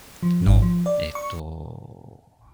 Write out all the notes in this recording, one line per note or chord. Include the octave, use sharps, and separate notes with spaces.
F3
G#1
F3
D5
C#6